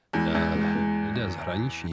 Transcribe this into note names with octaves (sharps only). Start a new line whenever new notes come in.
E2 E3 G#3
E2 E3 G#3
G#3
G#3